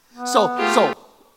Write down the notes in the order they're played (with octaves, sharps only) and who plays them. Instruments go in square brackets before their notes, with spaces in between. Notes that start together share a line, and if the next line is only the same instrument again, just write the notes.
[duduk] B3
[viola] A3 G#4 [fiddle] F4 G4